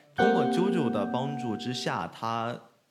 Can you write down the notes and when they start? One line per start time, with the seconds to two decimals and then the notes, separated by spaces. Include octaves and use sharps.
0.18 A#3 C4 G4 F#5 G6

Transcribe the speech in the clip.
通过啾啾的帮助之下，他